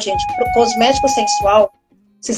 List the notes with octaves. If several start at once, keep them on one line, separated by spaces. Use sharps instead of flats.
G#5
F#5
G#5
F#5
G#5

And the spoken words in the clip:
gente, pro cosmético sensual, vocês